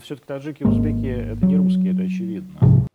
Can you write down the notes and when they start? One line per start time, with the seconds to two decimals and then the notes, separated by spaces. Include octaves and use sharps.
0.65 G#1 G#3 A#3
1.43 F#3
2.62 C2 G#2 C3 F3